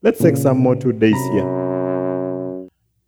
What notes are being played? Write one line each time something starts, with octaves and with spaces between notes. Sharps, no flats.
A#2 C#3
F#2 C3 A#5 B5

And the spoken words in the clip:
let's take some more two days here.